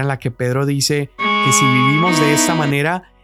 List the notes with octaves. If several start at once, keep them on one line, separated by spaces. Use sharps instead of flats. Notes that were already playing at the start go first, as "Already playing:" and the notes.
G#3 C#6
B3 D#4 E4